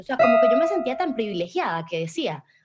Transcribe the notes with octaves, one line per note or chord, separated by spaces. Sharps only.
E5 F5 D#6